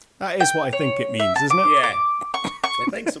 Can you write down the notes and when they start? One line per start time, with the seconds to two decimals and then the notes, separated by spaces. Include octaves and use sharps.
0.40 G5
0.73 C#5
1.19 E5
1.36 A5
1.50 D6
1.83 D6
2.34 C#6
2.64 C#6